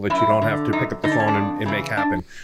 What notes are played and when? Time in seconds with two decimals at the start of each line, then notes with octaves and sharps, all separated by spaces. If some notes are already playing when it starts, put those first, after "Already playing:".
0.10 F#2 E4
0.42 D3
0.73 F#2 D#4
1.03 D3 D#4
1.11 D4
1.20 C#4
1.28 D4
1.34 F2
1.66 C#3 E3
1.97 D4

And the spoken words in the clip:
that you don't have to pick up the phone and, and make happen,